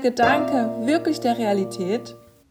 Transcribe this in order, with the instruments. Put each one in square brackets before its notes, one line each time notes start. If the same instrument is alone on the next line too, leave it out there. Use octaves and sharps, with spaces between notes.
[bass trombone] A#2 [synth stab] C4 F5 [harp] A#4 E5 [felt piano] D5